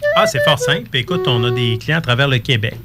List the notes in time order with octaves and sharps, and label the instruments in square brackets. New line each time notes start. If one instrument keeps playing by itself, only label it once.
[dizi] D5
E5
D5
B4
F#4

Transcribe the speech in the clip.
Ah, c'est fort simple. Écoute, on a des clients à travers le Québec.